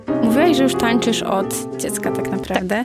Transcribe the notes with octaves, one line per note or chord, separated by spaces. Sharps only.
C3 C#4 D#4
A#3
G#4
C3 F4 G4
F3
C3 F#4 G#4
F3
A#3
A#3
C3 G4 A4
C3
C3
G#3
C3 G4 A4
C3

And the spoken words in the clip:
mówiłaś, że już tańczysz od dziecka tak naprawdę.